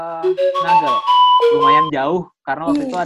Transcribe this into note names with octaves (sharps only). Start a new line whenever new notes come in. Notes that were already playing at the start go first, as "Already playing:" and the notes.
F#4
C#5
C#6
A5
C#6
B5
A#4
C6